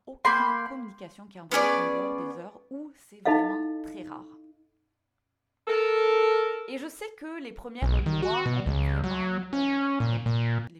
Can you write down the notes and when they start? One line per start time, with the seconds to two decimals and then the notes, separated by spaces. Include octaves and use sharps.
0.25 A#3 G5 B5 C6
1.51 B3 C#4 G#4 D5
3.25 D#4 E4 A4 D#5 F5
5.68 A4 A#4
7.82 B1
8.06 D#3
8.23 F#4
8.46 B2
8.66 C#2
9.04 F#3
9.53 C#4
10.00 A#2
10.26 A#2